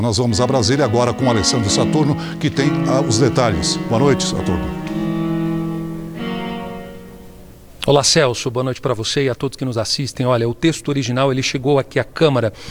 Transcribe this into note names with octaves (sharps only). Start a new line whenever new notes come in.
G#3 B3
G#3 B3
A#3 C#4
E3 G#3
C#3 E3
C#3 E3
D#3 F#3
D#3 F#3
D#3 F#3
E3 G#3
F#3 A#3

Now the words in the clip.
Nós vamos a Brasília agora com Alessandro Saturno, que tem ah, os detalhes. Boa noite, Saturno. Olá Celso, boa noite para você e a todos que nos assistem. Olha, o texto original ele chegou aqui à Câmara